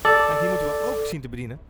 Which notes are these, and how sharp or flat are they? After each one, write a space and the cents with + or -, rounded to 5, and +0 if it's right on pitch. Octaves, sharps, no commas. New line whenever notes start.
A4 +0 D5 +0